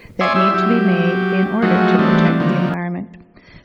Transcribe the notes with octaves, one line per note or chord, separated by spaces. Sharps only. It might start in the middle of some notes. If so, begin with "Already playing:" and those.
C#5 D5 E5 G#5 C6 D#6
E4 G4 E5
F#3 G4
F3 F#3 G#3 A3 D#4 F#4
E3 G3 A3 C4 D4
D3 D#3 F3 A#3